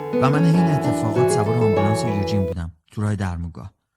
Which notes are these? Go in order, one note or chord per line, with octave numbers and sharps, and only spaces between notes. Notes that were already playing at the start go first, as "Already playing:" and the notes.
Already playing: E2 D3
B3
C#4
F#2 E3 C#4
D4
G#2 E3 F#4
G#4
A4
A4
F#2 E3 C#5
B4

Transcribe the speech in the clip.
و من حین اتفاقات سوار آمبولانس یوجین بودم تو راه درموگاه.